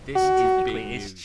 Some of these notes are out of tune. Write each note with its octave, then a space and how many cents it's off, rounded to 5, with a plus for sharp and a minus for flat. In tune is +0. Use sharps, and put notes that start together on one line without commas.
F#4 +20